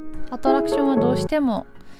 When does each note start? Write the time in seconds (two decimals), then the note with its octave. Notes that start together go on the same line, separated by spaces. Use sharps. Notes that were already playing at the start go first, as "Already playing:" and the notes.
Already playing: D#4
0.46 E4 G#4
0.72 A4 C#5
0.97 G#2 D#3 F#3 A4 C#5